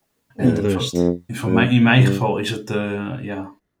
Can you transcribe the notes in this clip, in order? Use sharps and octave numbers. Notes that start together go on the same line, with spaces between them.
E2
F2
F#2
G2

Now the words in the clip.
En Onrust. voor, voor mij, in mijn geval is het, eh, ja,